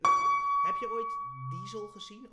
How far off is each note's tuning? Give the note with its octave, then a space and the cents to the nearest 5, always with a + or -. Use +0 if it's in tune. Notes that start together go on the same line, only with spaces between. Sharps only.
C#6 +30